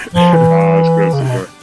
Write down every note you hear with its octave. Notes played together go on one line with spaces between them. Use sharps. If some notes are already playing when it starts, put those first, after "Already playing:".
F3
E3
C#3
C3
B2